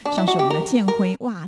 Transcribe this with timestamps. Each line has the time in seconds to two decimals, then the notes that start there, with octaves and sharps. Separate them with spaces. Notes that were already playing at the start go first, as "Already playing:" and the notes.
0.05 D4
0.18 E4
0.28 F#4
0.39 G4
0.50 A#4
0.88 A#4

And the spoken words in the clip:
像是我们的建辉哇。